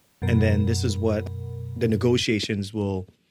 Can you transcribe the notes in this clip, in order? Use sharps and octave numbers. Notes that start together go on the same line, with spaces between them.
F#2 B2 A#4